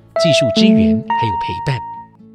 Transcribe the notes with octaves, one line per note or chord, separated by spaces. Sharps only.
E5
A3
A#5